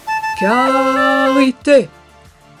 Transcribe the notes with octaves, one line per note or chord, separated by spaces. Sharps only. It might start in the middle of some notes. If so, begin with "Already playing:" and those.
A5
A5
A5
B5
C5
D5
C5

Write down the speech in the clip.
Carité